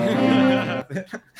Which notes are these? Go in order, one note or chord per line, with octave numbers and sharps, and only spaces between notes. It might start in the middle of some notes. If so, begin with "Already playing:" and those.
Already playing: A#2 G3
C4